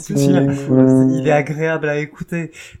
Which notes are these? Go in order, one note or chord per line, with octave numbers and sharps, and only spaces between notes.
C#3
C3